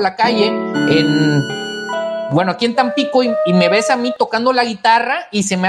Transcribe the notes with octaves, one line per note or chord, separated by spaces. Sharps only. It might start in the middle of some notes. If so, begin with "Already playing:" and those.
F#3 A3 E4
D3 D4 A5 F#6
G#4 G5
E5 B5
D5
D#5